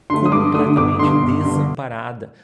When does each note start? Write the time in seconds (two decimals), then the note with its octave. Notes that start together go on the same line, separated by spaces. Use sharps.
0.10 D3 A3 C6
0.25 D#6
0.32 G2 D6
0.55 D3 A3 D#6
0.77 G1 D6
0.99 G2 D3 C6
1.22 G1
1.45 G2 D3